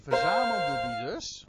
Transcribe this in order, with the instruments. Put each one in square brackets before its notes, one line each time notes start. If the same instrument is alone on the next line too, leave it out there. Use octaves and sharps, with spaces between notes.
[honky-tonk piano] A#4 C5 [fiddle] F5